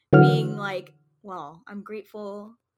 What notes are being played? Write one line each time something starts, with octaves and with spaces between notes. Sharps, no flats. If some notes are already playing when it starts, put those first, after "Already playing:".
D3 E3 F#3 F#5 F6